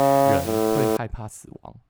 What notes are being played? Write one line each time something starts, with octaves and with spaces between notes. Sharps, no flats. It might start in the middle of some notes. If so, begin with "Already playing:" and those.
Already playing: C#3
A2